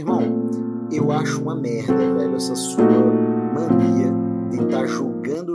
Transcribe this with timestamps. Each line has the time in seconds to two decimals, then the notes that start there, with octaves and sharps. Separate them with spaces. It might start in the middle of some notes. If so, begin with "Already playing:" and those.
0.07 A#2 A3 C4 F4
0.97 C3 D#3 A3
1.88 F#3 C4 F#4 A4
2.78 A#2 A3 D#4 F#4
3.67 A2 F3 C4
4.57 F3 A#3 D#4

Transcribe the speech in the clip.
irmão, eu acho uma merda, velho, essa sua mania de estar tá julgando